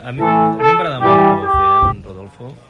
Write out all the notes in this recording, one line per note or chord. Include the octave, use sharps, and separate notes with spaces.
A2 E3 A3 A4
A4
G2 E3 G3 G4
G4